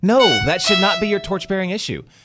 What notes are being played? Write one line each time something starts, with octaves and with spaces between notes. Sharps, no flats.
F#5
E5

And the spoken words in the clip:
No, that should not be your torch-bearing issue.